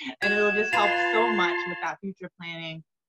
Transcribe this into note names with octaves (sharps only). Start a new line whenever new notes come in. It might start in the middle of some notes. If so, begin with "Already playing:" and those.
F#4 G#6 E7
F4 B4 A5 C6 F7